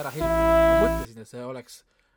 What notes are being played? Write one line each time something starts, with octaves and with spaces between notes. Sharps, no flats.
A1 E4